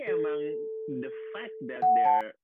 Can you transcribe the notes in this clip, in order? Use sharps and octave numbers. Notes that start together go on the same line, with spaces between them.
A4
F#5
A5